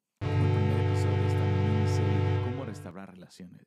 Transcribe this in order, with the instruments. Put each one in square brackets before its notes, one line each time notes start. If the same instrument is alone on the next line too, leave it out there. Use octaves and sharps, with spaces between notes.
[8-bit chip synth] G2 B2 D3